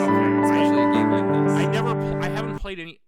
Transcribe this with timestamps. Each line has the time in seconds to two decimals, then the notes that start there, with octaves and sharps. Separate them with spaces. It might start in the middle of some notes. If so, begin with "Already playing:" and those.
Already playing: G3 D4 A5
0.08 A2 B5
0.26 D4
0.38 B5
0.43 D4 A5
0.60 D4
0.77 D4 B5
0.94 A2
1.12 G3
1.29 D3
1.46 G3
1.63 D4